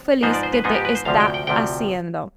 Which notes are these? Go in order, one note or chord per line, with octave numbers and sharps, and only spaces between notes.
G#2 F3 B3 D#4 C5
D5
C5
B4
G#2 F3 B3 D#4 G#4
G4
B4
C5
D2 C3 F3 F5
G5
G5
D2 C3 F3 G5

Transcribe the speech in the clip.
feliz que te está haciendo.